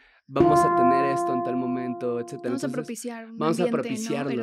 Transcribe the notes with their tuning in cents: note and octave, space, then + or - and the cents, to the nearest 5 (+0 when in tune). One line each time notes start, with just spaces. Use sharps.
F4 -10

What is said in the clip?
vamos a tener esto en tal momento, etc. Vamos a propiciar un vamos a propiciarlo, ¿no?